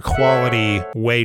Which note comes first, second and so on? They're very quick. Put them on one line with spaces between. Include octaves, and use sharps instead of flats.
F#5 E5 A4 C5 C#5